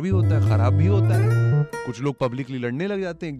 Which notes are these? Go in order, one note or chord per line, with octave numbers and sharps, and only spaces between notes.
G2
A2
G2
A2
G2
A2
G2
A2
A#2
D3